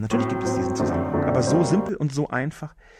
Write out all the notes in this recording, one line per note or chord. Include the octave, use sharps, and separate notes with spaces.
A2 F#3 C4
A2 F#3 C4
F#2 D3 A3 C4
F#2 D3 A3 C4
G3 A#3 F#4 C5 D#5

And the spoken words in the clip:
Natürlich gibt es diesen Zusammenhang, aber so simpel und so einfach